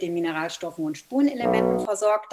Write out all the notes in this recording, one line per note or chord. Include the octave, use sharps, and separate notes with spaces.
B1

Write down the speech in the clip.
den Mineralstoffen und Spurenelementen versorgt.